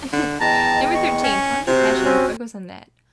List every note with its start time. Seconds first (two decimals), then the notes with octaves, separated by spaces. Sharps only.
0.13 D3
0.40 E2 D#5 G5 A5 A#5
0.95 C#6
1.24 C#4
1.67 C3 F#4 C5
2.04 C4 C#4